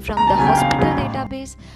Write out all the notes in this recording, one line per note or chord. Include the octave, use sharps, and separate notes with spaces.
F#1 A#5
A5
E2 C#3 F#3 G#5
G5
F#1 F5
E2 C#3 F#3
A1